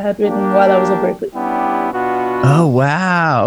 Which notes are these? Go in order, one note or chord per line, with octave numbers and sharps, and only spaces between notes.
A#3 D4 G4
G3 B3 C#4 D4 E4 G4
B2 B3 D4 F4 F#4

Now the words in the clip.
had written while I was at Berklee. Oh, wow.